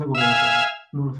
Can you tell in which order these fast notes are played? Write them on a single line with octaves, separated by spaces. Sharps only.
E5 F5 G#5